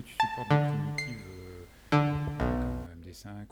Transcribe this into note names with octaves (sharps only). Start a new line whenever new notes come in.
A5
D3
C7
D3
B1